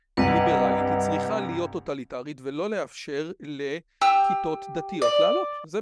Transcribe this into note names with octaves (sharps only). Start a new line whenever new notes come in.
C2 G2 B4 D#5 F#5
G4 E6
D5